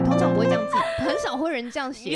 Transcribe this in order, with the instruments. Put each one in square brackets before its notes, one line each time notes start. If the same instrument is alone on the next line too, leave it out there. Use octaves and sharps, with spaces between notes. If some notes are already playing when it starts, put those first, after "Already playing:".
Already playing: [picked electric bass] A#2 F3 C4
[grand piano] D5
C5
C5
D5
E5
C5
D5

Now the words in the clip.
通常不会这样记， 很少会人这样写谱。